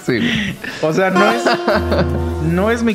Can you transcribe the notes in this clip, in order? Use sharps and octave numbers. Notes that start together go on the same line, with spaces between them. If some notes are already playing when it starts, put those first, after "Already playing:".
F4
E2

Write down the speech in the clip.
sí. güey. O sea, no es, no es mi